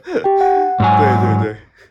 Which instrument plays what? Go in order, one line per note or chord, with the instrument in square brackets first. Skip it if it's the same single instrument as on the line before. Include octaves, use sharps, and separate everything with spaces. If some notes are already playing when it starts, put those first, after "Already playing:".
[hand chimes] G4 G5
F#5
[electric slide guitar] G#2 F#3 G#5